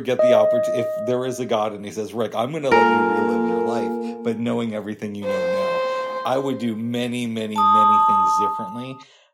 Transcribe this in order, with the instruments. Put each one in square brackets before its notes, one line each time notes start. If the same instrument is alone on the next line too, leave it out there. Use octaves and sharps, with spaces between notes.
[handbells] D#5
[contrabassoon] A#2 [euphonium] A#3 [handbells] A4 G#5 F6 [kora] A#4
[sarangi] C5
[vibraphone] A5 D#6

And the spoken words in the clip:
get the opportunity, if there is a God and he says, Rick, I'm going to let you relive your life, but knowing everything you know now, I would do many, many, many things differently.